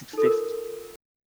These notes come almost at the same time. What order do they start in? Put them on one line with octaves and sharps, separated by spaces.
D#4 A4 F4 A#4